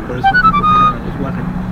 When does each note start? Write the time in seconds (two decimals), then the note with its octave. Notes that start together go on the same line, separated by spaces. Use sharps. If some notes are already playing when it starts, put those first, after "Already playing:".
0.24 G5
0.33 F#6
0.43 E6
0.53 D6
0.62 D#6